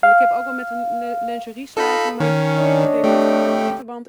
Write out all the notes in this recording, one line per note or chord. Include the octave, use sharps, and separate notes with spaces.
F5
D#4 F4 A4 B5
D#3 C#4
D4 C#5 D#5
F2 D3 A3 G4